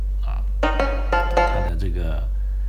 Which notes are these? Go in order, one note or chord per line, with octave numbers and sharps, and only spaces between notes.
D#3 D#4
C#4
F3 F4
F3 F4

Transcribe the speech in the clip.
啊，他的这个